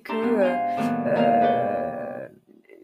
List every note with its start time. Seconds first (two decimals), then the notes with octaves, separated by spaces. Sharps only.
0.09 D4 G4 E5 A5 A#5 C6
0.22 G#2 G3 B3
0.41 C5 F5 G#5
0.77 A2 D#3 F#3 G3 A#3 B3
1.15 B2 A#3 D#4 A#4 F5
1.41 G#4 B4 C#5 D5 G5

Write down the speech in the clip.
que euh, euh